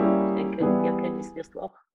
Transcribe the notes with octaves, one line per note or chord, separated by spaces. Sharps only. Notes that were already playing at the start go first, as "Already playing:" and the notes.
Already playing: G3 A#3 C#4 E4 G#4
E3 G3 B3 E4 G#4